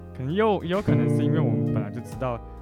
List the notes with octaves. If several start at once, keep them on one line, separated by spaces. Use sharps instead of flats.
A#2 D3